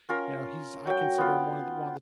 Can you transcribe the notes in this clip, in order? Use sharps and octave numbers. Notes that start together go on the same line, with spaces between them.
C#4 F4 A#4
F#3 G5
B3 F4